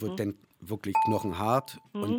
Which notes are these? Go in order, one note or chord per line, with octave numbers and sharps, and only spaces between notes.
A5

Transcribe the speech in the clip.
wird dann wirklich knochenhart und mhm.